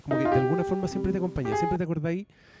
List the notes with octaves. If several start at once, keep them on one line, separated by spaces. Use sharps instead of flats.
D#4
F4
G4
C3 G3
G4
G#4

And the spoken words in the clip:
Como que de alguna forma siempre te acompaña. Siempre te acordáis